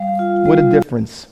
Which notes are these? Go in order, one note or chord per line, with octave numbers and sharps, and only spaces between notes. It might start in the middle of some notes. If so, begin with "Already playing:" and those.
Already playing: G3 F5
F4
G3